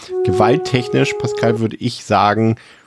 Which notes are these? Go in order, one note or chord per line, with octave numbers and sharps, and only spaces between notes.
F#4
F#4
G#4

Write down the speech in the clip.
Gewalttechnisch, Pascal, würde ich sagen,